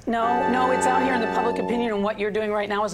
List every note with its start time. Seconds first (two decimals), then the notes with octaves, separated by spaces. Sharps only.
0.21 F#2 G4 G#4 F#5 A5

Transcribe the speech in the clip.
no, no. no, It's out here in the public opinion, and what you're doing right now is